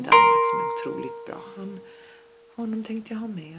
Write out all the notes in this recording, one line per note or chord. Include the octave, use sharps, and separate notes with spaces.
A#4 C6